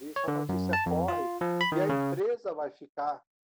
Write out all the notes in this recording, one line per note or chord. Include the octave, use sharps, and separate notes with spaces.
C#5
D3
F#2
A5
F2
F4
F3
B5
D#3
C#3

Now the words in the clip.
E essa notícia corre e a empresa vai ficar